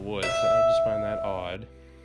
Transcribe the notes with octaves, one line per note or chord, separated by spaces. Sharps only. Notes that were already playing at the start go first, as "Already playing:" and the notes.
E5